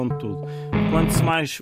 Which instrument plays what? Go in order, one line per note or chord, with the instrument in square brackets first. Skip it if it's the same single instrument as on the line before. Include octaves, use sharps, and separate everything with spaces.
[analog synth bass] D3
[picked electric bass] A1 G#3
[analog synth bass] F#1
[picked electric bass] G2 B2 D#3